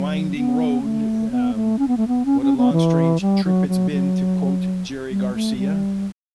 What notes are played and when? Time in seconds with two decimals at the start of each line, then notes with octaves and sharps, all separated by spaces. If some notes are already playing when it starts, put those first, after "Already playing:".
Already playing: F#3
0.36 B3
0.83 A3
1.31 B3
1.55 A3
1.79 C#4
1.88 B3
1.97 A3
2.08 B3
2.25 C#4
2.41 C#4
2.57 B3
2.73 E3
3.21 G3
3.44 F#3
3.68 F#3
3.91 F#3
5.11 G3
5.34 A3
5.57 G3